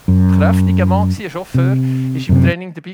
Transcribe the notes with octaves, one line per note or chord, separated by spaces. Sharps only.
F#2
C3
F#2 C3